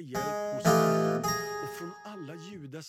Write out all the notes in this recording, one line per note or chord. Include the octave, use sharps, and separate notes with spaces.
G#3
E3 A3 D#4 F4 G4
G#4 A#5